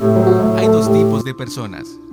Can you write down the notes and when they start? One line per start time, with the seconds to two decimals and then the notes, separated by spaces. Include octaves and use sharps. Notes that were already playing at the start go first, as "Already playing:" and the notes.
Already playing: A2 G4
0.16 F#3
0.27 F#4
0.39 A2
0.63 A3 A4
0.86 A2 G4